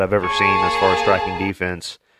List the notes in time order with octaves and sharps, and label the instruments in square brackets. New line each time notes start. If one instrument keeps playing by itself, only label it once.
[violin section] A#3 G#4 A5 [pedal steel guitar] C#5